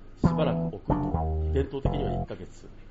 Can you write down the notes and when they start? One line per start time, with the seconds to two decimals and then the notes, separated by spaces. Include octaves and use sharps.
0.24 D2 E3 B3
0.89 F1 C#3 F#3 D4
1.14 D#2
1.85 F1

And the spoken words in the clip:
しばらく置くと 伝統的には1ヶ月